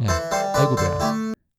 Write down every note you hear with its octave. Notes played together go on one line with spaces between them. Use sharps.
E3 A4 C5
G3 A4 C5
D3 B4 D5
D3 A4 C5
A3 E4 G4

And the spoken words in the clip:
예. 아이고 배야.